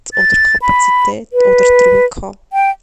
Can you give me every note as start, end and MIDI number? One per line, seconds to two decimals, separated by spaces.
0.14 0.57 93
0.62 1.08 83
1.33 2.05 71
2.53 2.70 79